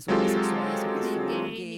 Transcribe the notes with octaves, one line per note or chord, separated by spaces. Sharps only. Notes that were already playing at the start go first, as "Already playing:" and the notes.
F#3 G#3 C4 F4 G4 A4